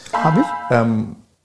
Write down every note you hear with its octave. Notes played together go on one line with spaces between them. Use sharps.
F5 G#5 B5 E6 G6 B6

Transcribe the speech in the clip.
Habe ich? Ähm,